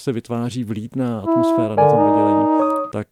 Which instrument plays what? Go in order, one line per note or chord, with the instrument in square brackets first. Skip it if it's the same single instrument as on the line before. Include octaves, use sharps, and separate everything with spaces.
[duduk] E4
[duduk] D3 [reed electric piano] A#4 D5 G#5
[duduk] D#4
[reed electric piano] C#5 D#6